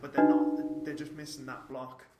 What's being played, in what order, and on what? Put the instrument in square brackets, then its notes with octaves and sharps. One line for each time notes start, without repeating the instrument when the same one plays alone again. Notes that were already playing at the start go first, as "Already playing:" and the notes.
[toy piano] D4 D#4 F#4 B4 D#5